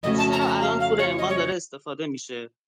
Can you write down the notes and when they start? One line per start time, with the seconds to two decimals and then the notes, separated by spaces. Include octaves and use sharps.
0.03 F2 C#3 A3 C#4 F#4 D#5
0.18 A5
0.33 A#5
0.41 A5
0.47 A#5
0.61 F5
0.80 F5
0.99 C#5
1.18 D#5
1.29 C#5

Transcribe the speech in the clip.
چرا الان تور M1 داره استفاده میشه؟